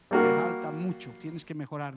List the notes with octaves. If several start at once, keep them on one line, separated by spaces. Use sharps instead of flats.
G3 A#3 F#4